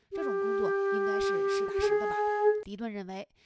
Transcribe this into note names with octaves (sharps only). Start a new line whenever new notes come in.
G4
G4
G#4